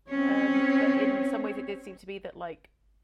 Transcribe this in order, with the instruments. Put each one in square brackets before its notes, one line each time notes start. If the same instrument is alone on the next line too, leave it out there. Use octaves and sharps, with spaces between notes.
[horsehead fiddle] C4 C#5 [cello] C#4